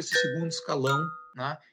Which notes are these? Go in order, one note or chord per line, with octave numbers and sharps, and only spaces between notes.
B4 G6 A6 A#6
D#6 F6